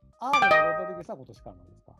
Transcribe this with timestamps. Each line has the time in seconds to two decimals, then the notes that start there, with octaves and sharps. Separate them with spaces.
0.33 D6
0.42 G5
0.51 D#5